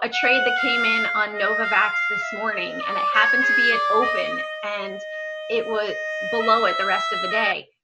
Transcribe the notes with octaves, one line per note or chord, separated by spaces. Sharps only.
F#5
F5
D#5
F5
F5
E5
D#5
D5
C#5
G#4
D5
D#5
D#5
E5
D#5